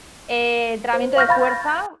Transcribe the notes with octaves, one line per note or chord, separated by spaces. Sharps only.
C5
F5 C#6 F6 G6 A#6
F5 B5 A6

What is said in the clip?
Eh, entrenamiento de fuerza,